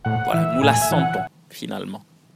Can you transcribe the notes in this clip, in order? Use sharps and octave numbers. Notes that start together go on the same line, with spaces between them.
A2 F#5
E3 E5
A2 G#5
E5
E3 F#5